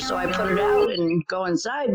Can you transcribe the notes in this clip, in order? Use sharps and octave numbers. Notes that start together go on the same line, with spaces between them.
C4
F#3
G#4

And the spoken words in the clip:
So I put it out and go inside.